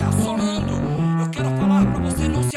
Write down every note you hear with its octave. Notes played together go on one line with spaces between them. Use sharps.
G1
A3
G#3
F#1
D3
E3
C3
G3
B1
F2
D#2
B2